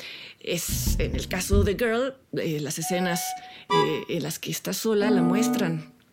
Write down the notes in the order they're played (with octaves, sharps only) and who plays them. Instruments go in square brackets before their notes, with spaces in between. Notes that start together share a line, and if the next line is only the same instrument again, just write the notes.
[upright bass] B2 A#3
D#1 F3
B1
D#2
F#2
F2 G#3
[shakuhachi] F#5
[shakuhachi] G#4 [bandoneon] B5 D6
[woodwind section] D3 D#3 B3